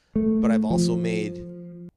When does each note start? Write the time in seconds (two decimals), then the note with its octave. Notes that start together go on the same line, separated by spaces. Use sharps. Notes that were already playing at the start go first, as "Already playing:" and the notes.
0.16 A3
0.70 F3